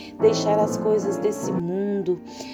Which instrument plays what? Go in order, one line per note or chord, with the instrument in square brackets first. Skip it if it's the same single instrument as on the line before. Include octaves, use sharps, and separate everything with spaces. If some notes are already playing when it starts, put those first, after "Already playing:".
[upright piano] A2 E3 A3 C4 D#4
A#2 F3 G#3 B3
A3 C#4 F4
C3 D#3 F#3 B3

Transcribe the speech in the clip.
deixar as coisas desse mundo?